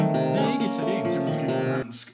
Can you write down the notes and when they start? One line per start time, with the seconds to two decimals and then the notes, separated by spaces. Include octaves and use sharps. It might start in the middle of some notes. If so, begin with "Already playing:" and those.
Already playing: D#3 A3 C4
0.14 C3
0.37 C#4
0.60 A#3
0.82 A3
1.05 F3
1.27 D#3
1.48 C3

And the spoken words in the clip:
det er ikke italiensk. Det er måske fransk.